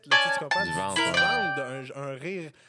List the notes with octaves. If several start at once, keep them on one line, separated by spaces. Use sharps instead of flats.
C#4 D5 G#5 A5
A5
E4 A#4
D5 G5